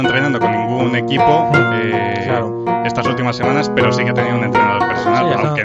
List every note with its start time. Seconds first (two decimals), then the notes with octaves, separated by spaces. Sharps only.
0.04 A#2 F#5
0.41 F#3 A#3
0.80 A#2
1.17 F#3 A#3
1.54 A#2 F5
1.92 F#3 A#3
2.29 A#2
2.66 F#3 A#3
3.05 B2 C#5
3.43 G#3 B3
3.80 B2
4.17 G#3 B3
4.54 B2 A#4
4.80 F#4
4.93 G#3 B3
5.06 F4
5.30 B2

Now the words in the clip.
entrenando con ningún equipo eh, claro. estas últimas semanas, pero sí que ha tenido un entrenador personal, Sí, ha estado- aunque